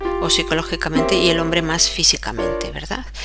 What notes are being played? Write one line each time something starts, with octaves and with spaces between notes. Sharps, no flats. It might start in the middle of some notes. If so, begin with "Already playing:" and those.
F4 G4
A#3 C4 C#4 G4 E5
D4 F4 A#4 C#5 D5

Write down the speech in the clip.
o psicológicamente y el hombre más físicamente, ¿verdad?